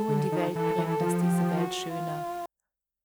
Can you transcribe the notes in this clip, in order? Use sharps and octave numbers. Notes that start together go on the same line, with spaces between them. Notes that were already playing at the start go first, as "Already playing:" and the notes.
Already playing: A4
D3
D#3
E3 A4
E3
A4
F3
G4
F#4
F4